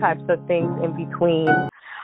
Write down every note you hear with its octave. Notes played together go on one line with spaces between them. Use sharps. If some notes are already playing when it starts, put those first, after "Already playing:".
Already playing: C#3 F3 G#3
C#3 F3 G#3
C#3 F3 G#3 F#5 F#6